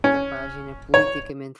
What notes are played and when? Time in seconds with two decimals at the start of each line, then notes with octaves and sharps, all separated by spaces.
0.04 C#4
0.94 C#5